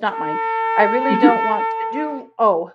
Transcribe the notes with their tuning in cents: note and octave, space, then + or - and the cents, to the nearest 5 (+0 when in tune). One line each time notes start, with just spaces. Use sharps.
A4 +35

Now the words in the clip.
not mine. I really don't want to do, oh,